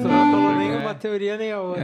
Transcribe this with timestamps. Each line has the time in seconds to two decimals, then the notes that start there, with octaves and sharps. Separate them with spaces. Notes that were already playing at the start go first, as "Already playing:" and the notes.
Already playing: B3
0.08 D4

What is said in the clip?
Tu não da, falou nem uma teoria nem a outra.